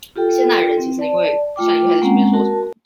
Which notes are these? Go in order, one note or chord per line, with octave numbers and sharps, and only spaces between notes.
F4 G4 A4 G5
C4
D5 A5
A3 F4 G5 D6
G#3 A#3 C4 C#4 F#5 A#5
F#4 A#4 A5